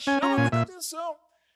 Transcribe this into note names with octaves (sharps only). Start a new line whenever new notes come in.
C#4 G#5
C#4 A#5
A#2 G#5
A#2 E5